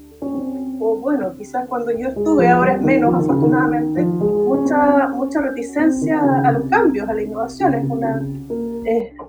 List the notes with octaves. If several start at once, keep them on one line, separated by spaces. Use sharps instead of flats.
C#4
C4
G#3
F3
G3
D#3
F3
D#3
C#3
D#3
F3
G#3
C#4
C4
C#4
C4
D#3
C#3
C3
C#3
C3
C#3
A#3